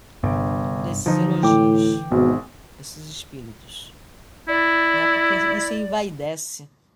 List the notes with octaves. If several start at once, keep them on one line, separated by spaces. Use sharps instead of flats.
G1 G2 C3 G3
D3 E3 F3 D#4
A2 G5 D6
G#1 G#2 B2
E4 D5